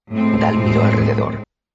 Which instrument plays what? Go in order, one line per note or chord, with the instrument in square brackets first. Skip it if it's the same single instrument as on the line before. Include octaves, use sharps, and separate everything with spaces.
[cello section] A2 G#3 C4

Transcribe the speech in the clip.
Dal miró alrededor.